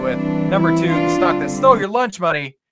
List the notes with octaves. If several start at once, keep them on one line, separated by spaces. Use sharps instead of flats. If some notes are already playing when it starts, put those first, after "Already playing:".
Already playing: E3 G3 C4 D4
E4
D4 F4
D3 G3 C4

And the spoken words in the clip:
with. Number two, the stock that stole your lunch money.